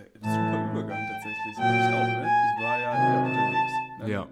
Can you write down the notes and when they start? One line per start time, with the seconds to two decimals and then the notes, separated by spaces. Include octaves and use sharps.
0.24 A2 E3 A5
0.92 G5
1.26 A5
1.59 A#2 F#3 G5
2.26 G#5
2.59 A5
2.93 C3 D#3 F#3 G#5
3.27 A5